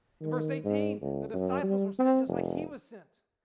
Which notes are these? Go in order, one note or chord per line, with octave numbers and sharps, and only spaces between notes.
D#3
G#2
C#2
F#2
G3
C4
F1